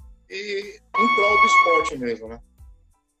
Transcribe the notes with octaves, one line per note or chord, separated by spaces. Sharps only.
C#6